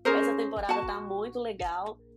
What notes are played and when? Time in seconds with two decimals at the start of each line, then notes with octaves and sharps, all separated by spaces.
0.05 C#4 G#4 A#4 C5
0.69 F#4 A5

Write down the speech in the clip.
Essa temporada tá muito legal